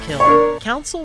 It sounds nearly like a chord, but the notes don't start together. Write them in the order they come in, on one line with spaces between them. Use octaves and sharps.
C#5 D4 A#4